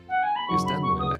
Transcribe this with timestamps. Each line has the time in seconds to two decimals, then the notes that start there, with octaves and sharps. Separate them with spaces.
0.09 F#5
0.23 G#5
0.36 B5
0.48 F#2 C#3 F#3 D#4 F#4 C#6
0.65 B5
0.83 C#6
0.99 C#3 B3 F#4 D#6